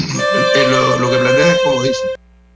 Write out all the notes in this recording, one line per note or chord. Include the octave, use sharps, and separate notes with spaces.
C5 D5
C5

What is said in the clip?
eh, lo, que plantea es como dice.